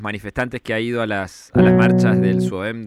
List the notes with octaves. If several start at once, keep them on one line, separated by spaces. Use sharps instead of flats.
B2 F#3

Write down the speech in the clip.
manifestantes que ha ido a las, a las marchas del SUOEM